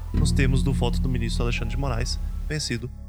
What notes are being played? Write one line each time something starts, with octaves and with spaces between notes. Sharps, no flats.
D#1 F3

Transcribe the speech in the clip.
nos termos do voto do ministro Alexandre de Moraes, vencido